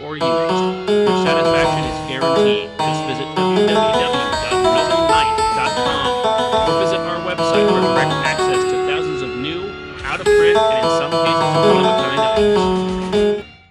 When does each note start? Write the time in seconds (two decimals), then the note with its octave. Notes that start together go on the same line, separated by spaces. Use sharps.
0.21 E3
0.49 F#3
0.88 G#3
1.07 F#3
1.26 E3
1.45 E3
1.64 D#3
2.21 E3
2.36 G#3
2.79 D#3
3.37 F#3
3.56 G#3
3.68 G#3
3.75 A3
3.94 B3
4.13 C#4
4.33 D#4
4.51 F#4
4.64 E4
4.78 D#4
4.90 E4
5.09 A4
5.38 A4
5.66 D#4
5.77 B3
5.86 C#4
6.05 B3
6.24 A3
6.38 B3
6.53 A3
6.67 E3
7.38 E3
7.54 G#3
7.68 F#3
7.82 E3
7.96 D#3
8.11 C#4
8.25 D#4
8.39 F#4
8.54 F#4
10.26 G#4
10.55 A3
10.83 E3
11.12 E3
11.26 E3
11.41 D#3
11.55 E3
11.63 G#3
11.70 F#3
11.84 A3
11.98 C#4
12.17 A3
12.37 G#3
12.56 F#3
13.13 G#3